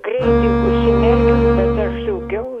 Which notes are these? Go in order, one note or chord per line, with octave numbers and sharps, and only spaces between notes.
C#2 A#3